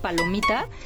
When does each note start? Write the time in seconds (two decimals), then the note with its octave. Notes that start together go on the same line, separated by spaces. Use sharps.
0.18 B5
0.43 C#6